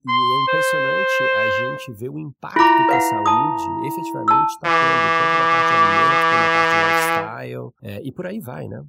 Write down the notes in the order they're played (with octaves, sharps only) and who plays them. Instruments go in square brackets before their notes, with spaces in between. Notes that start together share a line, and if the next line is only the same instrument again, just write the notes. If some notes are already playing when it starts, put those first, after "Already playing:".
[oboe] C6
C5
[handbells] E4 A#5 [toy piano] F4 D6
[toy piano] B4 F5 F#5
A5 D#6
A5 E6
[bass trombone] E3 [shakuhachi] D6